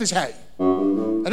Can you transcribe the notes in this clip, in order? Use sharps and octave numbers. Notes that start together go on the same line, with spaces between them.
F#2
G2
A2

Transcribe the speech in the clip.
is Hij. Er